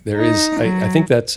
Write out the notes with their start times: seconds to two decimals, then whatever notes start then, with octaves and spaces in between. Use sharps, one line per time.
0.17 D#4
0.60 F#3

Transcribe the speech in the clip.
there is. I, I think that's